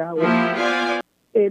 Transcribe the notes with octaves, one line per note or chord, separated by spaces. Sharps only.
F3 A#3 E4 F4 G4 E5
B3 F4 C5 D5 F5 G#5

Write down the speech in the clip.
agua. Eh,